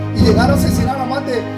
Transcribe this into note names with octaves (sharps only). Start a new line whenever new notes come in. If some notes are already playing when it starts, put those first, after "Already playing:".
A1 F2 F#3 B3